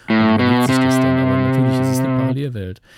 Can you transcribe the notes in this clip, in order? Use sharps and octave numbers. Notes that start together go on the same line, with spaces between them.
A2
B2
C3